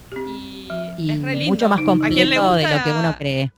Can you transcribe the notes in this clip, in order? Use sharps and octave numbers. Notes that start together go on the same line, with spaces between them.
C4 G4
F3 E5
D5
C#3 D#4
E3 D#4